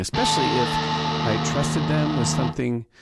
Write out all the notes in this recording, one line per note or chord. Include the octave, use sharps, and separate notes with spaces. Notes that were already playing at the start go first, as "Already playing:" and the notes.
D#2 A4